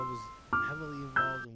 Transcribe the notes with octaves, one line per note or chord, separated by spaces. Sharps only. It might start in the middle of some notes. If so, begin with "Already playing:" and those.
Already playing: C6 E6
D6 F6
E6 G6